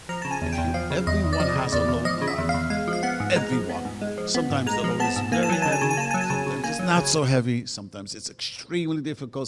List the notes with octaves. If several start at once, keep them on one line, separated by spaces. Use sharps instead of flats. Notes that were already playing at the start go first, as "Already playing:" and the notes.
F3 A#5
C#3 A5
G#5
E2
G5
E2
F3 F5
C#3
E2 D#5
E2
D5
F3 D#5
C#3
E2 D5
E2
F3 D#5
C#3
E5
E2
F5
E2
G#3 F5
F3
F5
B3 F#5
G#2
G#3 A#5
F3
B3
G#2
G#3
F3
B3
G#2
G#3 A#5
F3
B3 A5
G#2
A#3 G#5
A5
F#3 G#5
C#3 A5
G#5
C#3 A5
G#5
A#3 A5
F#3 G#5
A5
C#3 G#5
C#3
A#3 G#5
F#3
C#3 G#5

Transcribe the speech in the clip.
If you, everyone has a load in life. Everyone. Sometimes the load is very heavy, sometimes it's not so heavy, sometimes it's extremely difficult,